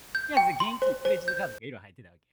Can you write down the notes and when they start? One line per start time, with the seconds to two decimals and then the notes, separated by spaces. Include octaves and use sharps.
0.15 G6
0.37 G5
0.60 C6
0.82 C5
1.05 C5
1.28 G6